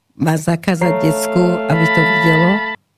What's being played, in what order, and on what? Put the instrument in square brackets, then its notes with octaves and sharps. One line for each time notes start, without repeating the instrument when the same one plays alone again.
[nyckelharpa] A3 F5 [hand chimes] C#5 A#5 C7
[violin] A5 B5